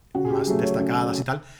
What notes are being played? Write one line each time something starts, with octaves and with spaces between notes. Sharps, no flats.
C#3 F#4
G#4
G4
F#3 A3 G#4
C#5
C#3